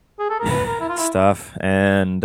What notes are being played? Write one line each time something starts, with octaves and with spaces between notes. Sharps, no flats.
G#4
A4
A#4
B4
A#4
E4
F4
E4